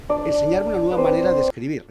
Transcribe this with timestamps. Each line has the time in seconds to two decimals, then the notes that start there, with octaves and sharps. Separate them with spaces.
0.09 D4 D5
0.91 B4
0.98 C4 C5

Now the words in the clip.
enseñarme una nueva manera de escribir.